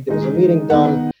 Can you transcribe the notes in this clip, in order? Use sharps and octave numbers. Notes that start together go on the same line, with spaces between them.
D#3 G#3 D#4
D#3 B3 D#4 F#5